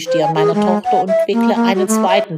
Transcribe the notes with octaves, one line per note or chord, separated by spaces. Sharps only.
C5
G#5
G#4
G#3
F#5
E5
A#3
A#3
F#4
A3
E5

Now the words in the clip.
Stirn meiner Tochter und wickle einen zweiten